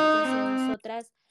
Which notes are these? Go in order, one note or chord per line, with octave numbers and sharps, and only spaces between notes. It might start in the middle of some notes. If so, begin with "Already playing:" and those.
Already playing: D#4
C4